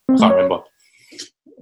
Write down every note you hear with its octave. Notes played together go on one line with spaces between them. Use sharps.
C4
A3
C#5